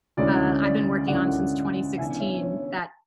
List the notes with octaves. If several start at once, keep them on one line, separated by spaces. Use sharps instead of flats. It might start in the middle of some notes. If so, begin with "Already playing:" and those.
D2 C#3 G#3 C#4 E4 D5
D5
D2 C#3 G#3 C#4 E4 D5 F#5
C#3 E3 B3 D4 E5 G#5
C#5 E5
C#5